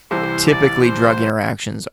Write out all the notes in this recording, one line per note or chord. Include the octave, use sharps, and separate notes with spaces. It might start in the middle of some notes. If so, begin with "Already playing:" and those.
C2 C3 E3 C5
D5
C5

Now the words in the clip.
typically drug interactions